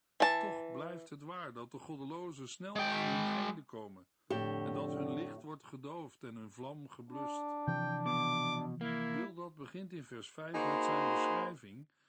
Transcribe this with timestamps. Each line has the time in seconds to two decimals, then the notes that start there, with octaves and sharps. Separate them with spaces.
0.20 E3 A5
2.76 G#3 G5
4.30 F2 A2 D3 G4
7.09 D4
7.67 C3 E3 F3 G5
8.06 B2 D6
8.81 A#3 E4
10.55 A#3 D#4 F#4 G#4 B4 C5